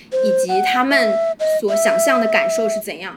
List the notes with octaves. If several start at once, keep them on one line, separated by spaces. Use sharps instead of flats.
C5
F#5
E5
D#5
E5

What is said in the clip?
以及他们所想象的感受是怎样？